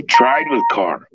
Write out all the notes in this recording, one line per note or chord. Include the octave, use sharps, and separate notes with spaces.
A#5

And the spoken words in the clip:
tried with Carr.